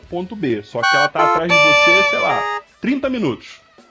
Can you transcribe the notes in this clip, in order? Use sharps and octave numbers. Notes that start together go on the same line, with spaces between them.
G5 C#6 F#6
F4 A4
D5 A5
G#4 A#5